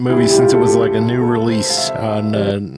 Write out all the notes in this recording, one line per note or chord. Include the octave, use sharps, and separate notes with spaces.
D2 C3 G3 E4
G4
F4
A4
G4
A4
C5
F5
E5
C3 F3 D5